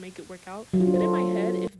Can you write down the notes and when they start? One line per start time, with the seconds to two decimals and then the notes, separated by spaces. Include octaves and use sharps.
0.73 F#3
0.80 F4
0.87 D4
0.94 C5
1.01 A4